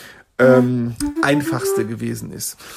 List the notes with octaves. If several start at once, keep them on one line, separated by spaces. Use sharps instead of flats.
B3
D4
E4
D4
E4
G4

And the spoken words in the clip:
ähm, einfachste gewesen ist.